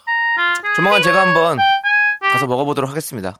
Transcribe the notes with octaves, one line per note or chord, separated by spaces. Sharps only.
A#5
F4
G#4
B4
C#5
G5
G#5
G4